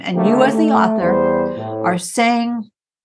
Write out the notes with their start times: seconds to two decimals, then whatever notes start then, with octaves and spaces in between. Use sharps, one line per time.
0.15 D3 D#3 A3 A#3 C4 G4
0.53 A3
1.00 E2 G3 C5
1.57 A2